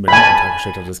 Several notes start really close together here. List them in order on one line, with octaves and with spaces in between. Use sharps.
B5 G#5 A5